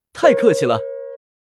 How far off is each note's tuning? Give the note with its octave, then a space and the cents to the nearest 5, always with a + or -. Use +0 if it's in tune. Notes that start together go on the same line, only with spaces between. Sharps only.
A#4 +25 C#5 -35